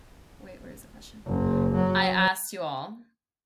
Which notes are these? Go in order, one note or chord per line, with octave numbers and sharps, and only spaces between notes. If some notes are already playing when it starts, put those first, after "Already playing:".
F#1
F#3